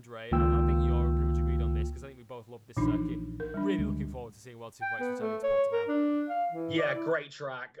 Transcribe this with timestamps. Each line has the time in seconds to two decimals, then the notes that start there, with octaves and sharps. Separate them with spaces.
0.32 C#2 D#3 A#3 F4 G5 E6
2.77 A#1 A#2 E3 D4 D#4
3.40 A#4
3.54 G3 D4
3.78 D2 G#3
4.82 G5
5.00 B3
5.20 A3
5.43 C#5
5.72 A#4
5.88 D4
6.29 F5
6.52 E3
6.78 D5
6.95 E4